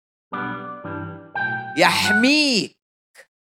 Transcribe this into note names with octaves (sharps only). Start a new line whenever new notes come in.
B1 B2 G3 B3 D4 D5
G2 E3 G3 D4
B1 A2 F#3 G5
G2 F#3 A5
F#5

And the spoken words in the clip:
يحميك